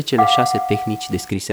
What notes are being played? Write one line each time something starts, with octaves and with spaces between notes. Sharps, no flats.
F5 F#5 D6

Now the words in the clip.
cele șase tehnici descrise